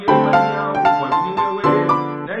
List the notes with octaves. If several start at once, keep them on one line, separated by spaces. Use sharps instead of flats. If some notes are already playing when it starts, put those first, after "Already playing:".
D3 A3 C4 G5 B5
G5
F5 A5
G5
F5 A5
A5 C6
A5 C6
D3 F3 B3 D4 C6 E6
B5 D6